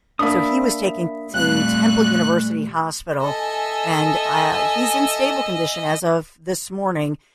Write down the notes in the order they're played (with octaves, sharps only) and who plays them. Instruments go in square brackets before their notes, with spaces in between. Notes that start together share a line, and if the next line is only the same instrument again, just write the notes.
[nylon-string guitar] A#3 D4 [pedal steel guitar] E5 B5 D#6
[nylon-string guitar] F2 [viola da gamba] A#2 G3 A3 [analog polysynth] F#6
[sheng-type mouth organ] A4 [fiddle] D#5 [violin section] E5 G#5 E6